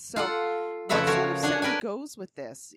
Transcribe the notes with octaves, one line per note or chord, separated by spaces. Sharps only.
F4 A4 F#5
F2 C#3 A3 B4 E5 F#5
F3 F#4 A#4 C#5
D4 C#5 F#5 G#5
A#4 B4 G5 G#5